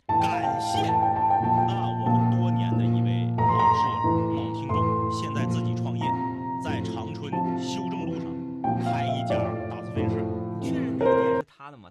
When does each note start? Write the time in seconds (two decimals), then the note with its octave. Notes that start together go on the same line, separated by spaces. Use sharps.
0.08 A2 E3 A5
0.20 G5
0.32 F5
0.43 G5
0.74 A2 E3 G5
0.88 A5
1.02 G5
1.16 A5
1.30 G5
1.40 A#2 F3 A5
1.58 G5
2.06 A#2 F3 A5
2.72 A#2 F3
3.38 A2 E3 A#5
3.49 C6
3.59 A#5
4.04 A2 E3
4.69 A2 E3 C6
5.35 A#2 F3
6.01 C3 F3 A#5
6.66 A2 F3
7.32 C3 F3 A5
7.98 C3 E3
8.64 A#2 F3 G5
8.86 F5
9.08 E5
9.30 A2 F3 D5
9.96 A2 F3
10.61 C3 E3
11.01 A#4
11.05 C5